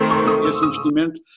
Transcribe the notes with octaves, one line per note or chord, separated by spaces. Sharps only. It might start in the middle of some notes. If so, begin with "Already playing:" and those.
Already playing: D#3 A3 C4 C6
C#6
D#6
E6
D#6